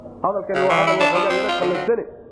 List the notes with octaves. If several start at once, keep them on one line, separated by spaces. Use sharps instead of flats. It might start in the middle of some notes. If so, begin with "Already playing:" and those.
C#3
E3
E4
D4
F3
C4
F4
D3
F#3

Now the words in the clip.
Hadalkani waa hadal waxoogaa yaro qallafsane